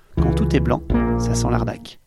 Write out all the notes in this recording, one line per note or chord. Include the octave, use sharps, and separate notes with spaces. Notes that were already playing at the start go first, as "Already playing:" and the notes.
C#2 E3
A#1 A#2 A#3